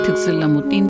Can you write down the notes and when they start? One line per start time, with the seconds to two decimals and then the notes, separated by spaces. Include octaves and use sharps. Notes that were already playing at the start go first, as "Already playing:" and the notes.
Already playing: G#3 F#4
0.63 C#4